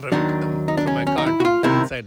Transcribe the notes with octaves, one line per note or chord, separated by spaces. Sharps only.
D#2 D#3 F#3 D4
D#4
D4
C#4
C#4
D#4
E4
F#4
F4
C2 C3 D#3 E4